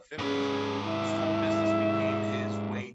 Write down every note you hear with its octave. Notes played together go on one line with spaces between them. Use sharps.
G#2 C#4 G#4 B4
E4 E5